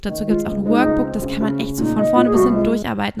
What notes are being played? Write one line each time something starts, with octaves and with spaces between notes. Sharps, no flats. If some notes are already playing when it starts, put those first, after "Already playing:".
D#3
G#3 F4
C#2
G#3 D#4
C#2
C4
C#3
C#3
C#3
A#2 D#4
D#4
A#2 F4
G#4
C2 F#4
G#3 F4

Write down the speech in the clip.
Dazu gibt es auch ein Workbook, das kann man echt so von vorne bis hinten durcharbeiten.